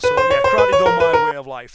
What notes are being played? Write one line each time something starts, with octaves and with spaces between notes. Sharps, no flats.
B4
C5
C#5
C5
B4
C#5
A#4
B4
A#4